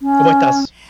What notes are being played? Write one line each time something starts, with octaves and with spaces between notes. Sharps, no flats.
C#4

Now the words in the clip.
¿Cómo estás?